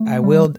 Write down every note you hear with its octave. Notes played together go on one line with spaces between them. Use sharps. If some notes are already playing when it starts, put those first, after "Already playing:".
Already playing: A3
G3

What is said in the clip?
I will.